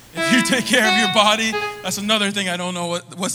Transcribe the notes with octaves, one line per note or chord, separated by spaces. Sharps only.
E4
F#4
G#4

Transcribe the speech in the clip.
If you take care of your body, that's another thing I don't know what, what's